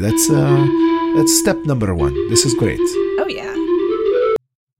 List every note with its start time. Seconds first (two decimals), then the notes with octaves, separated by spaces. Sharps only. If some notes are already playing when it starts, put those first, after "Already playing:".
0.09 E4
0.47 F4
0.56 E4
0.80 E4
1.99 F4
2.15 G4
2.31 F4
2.47 E4
2.62 E4
2.78 F4
2.94 G4
3.55 E4
3.67 F4
3.78 G4
3.89 A4
4.05 G4
4.12 B4
4.20 A4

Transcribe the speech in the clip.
That's uh that's step number one. This is great. Oh yeah.